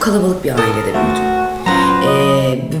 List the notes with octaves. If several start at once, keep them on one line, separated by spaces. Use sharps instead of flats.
A4 A#4 D#6
A3 F#4 C5 E5
F#3 C#4 F4 B4 C5 A#5
D#5